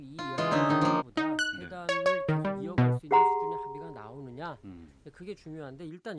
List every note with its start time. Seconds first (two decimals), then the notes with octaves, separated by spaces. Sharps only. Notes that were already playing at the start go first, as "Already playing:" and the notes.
0.19 F4
0.38 E3 G#3 F4
0.51 D3 C#4 D#4 E5
0.69 D#3 D#4
0.81 F3 A#3
1.17 D#4
1.39 F#6
1.89 C#5
2.06 C#5
2.29 D#3
2.45 G3
2.78 B2
3.11 G4 G#4 F#5 A#5 C6